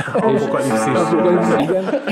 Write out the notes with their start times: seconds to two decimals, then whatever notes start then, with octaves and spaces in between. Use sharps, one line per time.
0.22 A3
0.47 C#4
0.70 A2
0.95 A2
1.19 F#3
1.43 A2